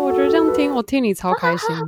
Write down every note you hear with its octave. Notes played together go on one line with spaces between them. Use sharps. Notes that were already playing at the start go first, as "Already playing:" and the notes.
Already playing: F#4
A4
A4
B4